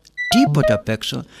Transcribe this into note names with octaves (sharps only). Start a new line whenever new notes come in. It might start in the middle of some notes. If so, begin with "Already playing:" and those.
B6
F5
D3
D#5